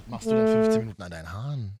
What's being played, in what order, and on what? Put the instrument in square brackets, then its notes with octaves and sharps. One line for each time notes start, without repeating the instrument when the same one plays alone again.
[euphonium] A3